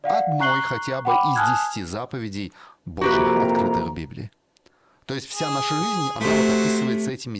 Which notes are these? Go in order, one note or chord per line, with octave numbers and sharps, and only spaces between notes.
D5 F5 F#5
A#5 C#6 F#6 C7 F#7 G7
F#5 G5 B5 D6
G#5 A5 D#6 F6 F#6 G#6
F2 C3 A#3 F#4 G4 B4 A#5
G#4
C3 F#3 A3 C5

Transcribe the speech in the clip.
одной хотя бы из десяти заповедей Божьих, открытых в Библии. То есть вся наша жизнь, она вот описывается этими